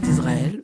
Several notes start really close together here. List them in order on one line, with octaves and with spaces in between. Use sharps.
B3 F3 D#3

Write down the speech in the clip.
d'Israël,